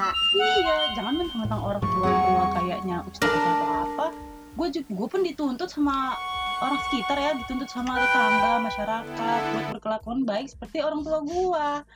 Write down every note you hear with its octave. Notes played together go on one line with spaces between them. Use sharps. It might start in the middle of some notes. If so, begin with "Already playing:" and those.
E6
F7
F#5
C6
G7
A2
G2 F3 A3 C#6
E2 F#3 G3 C4 G#4 F#5
D4 A#4
F#5 C#6
B4 G5
D3 B3 E4 A4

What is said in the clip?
Iya, jangan mentang-mentang orang tua gua kayaknya ustazah atau apa. Gue juga gue pun dituntut sama orang sekitar ya, dituntut sama tetangga, masyarakat buat berkelakuan baik seperti orang tua gua.